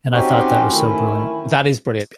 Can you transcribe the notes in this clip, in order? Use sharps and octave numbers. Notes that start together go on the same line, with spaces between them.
C4 C#4 D#4 F#4 G4 C5
D#3 A3 C#4 E4